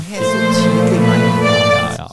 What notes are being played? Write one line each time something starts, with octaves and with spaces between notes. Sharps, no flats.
A#2 F3 A3 C5
B4
D5